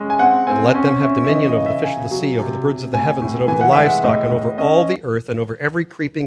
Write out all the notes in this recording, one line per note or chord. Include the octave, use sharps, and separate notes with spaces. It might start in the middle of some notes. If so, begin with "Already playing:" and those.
Already playing: G#3 C#4
G#5
C4 F#5
C4 G#5
C#4 G#5
C#4 E5
E5
E3 D#5
D#5
C#3
E5
C#3 G#5
F#3
C3
C3
A2 G#5
A2
E3 G#5
F#5
G#3 E5
F#5
A2 D#5
A2
C#4 D#5